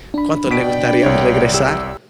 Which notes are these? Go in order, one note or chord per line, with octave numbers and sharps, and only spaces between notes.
D4 B5
B2 D5 G5 B6 D7
C2 C#5
G4 E6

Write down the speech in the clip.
¿Cuántos le gustarían regresar?